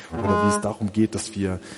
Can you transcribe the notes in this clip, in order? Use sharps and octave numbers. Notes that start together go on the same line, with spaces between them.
E2
A#2
G2
G#3